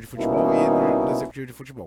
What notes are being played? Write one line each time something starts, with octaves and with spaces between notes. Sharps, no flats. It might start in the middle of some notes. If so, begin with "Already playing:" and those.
B2 G3 A#3 C#4 D#4 E4